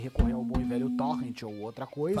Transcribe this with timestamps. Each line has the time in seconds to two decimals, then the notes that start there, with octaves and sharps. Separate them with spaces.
0.19 A#3
0.54 B3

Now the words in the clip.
recorrer ao bom e velho torrent ou outra coisa.